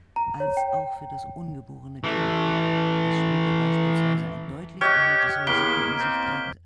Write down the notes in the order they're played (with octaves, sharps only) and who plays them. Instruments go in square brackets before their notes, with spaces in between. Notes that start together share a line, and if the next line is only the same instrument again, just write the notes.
[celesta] A#5
C#5
G5
[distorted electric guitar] E3 A3
[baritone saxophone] G4 [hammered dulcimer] C#5 D#5 F#5 [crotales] F6
[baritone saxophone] E2 [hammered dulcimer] A#3 [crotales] B6 D7 G7
[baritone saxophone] C4